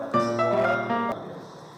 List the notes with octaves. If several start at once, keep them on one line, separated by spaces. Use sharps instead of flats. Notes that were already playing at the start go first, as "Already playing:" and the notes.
Already playing: C#4
A#2 D5 D6
E5 E6
G3
F5 F6
A#3